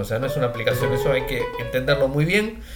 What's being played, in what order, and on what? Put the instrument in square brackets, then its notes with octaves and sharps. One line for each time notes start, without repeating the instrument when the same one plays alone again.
[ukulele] C#5
D5
C#5
[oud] B2
[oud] C#3 [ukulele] B4
[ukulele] A4
A4
B4
B4
C#5
E5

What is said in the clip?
O sea, no es una aplicación, eso hay que entenderlo muy bien